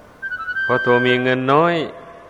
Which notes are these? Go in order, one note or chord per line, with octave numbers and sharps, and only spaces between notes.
G6
F#6
E6
F#6
G6